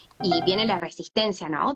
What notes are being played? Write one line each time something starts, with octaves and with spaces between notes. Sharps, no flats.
F1 F2 C3 G5
F5
G5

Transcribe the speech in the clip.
y viene la resistencia, ¿no?